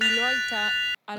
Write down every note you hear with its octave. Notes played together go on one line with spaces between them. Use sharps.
F#6 A6 B6 F7